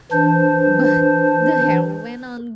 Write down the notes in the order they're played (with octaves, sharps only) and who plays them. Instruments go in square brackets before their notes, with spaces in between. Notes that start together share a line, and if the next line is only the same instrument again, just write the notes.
[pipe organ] E3 D4 C5